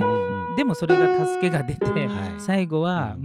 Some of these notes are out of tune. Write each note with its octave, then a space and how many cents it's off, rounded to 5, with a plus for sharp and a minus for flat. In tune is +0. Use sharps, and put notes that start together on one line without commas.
B4 -25
F#4 -20
G#3 -30